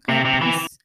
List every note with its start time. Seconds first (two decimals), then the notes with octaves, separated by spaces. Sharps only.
0.09 C3
0.25 C3
0.42 E3